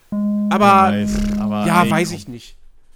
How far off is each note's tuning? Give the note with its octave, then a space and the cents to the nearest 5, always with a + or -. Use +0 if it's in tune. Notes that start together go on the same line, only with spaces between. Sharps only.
G#3 -5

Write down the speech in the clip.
Aber weiß. Aber, ja, ey, weiß komm. ich nicht.